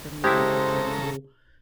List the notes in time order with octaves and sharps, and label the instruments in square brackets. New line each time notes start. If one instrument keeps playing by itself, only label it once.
[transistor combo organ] C#3 A4 A#5 [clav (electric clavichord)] G#3 E4 [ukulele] G4 [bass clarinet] C5